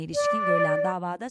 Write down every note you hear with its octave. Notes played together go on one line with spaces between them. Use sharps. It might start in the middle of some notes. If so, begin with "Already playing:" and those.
D5